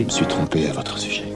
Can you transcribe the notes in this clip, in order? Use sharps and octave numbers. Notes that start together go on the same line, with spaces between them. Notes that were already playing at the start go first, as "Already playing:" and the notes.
G2 D#3 F#3 A#3 C#4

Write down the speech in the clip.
Je me suis trompé à votre sujet.